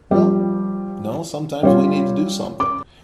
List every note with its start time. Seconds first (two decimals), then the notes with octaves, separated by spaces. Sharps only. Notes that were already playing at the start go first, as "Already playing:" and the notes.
0.11 F3 G3
1.63 G3 C#4 F4
2.60 D6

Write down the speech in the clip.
Well, no. Sometimes we need to do something.